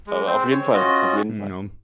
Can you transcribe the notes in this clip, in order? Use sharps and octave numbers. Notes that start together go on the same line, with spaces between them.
G#3
C4 C5
C#5
C#4 F4 F#4 D#5